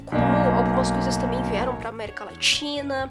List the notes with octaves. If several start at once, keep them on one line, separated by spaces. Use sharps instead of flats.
B1 A#3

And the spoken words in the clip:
como algumas coisas também vieram para América Latina.